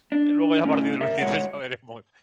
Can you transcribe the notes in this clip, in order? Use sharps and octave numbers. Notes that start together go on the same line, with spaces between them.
D4
C2 A2 C#4
A#4 D5 E5
D2 G#3 C#5 F#5